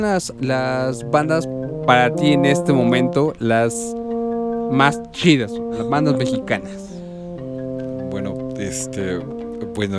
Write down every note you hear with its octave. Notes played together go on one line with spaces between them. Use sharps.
A#2
C3
D#3
F3
F3
A#3
A#3
A#3
C4
G3
F3
C3
A#3